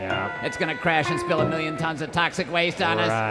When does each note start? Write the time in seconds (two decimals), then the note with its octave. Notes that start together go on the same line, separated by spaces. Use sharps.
0.10 E4 B4 F5
1.05 F4
1.38 F#3 G#3 B3 E5